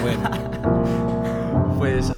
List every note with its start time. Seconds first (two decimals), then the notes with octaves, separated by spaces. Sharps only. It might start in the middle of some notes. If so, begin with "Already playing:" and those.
Already playing: C2 A#2 G3
0.64 C2 A#2 F3 A#3
1.53 G1 F2 C3